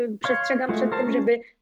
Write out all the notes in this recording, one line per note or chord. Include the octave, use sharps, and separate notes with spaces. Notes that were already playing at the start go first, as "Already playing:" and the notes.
C#5 F5 C6
G#3 A3 F4 F#4
A#4 C5 A5
C#4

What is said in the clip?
przestrzegam przed tym, żeby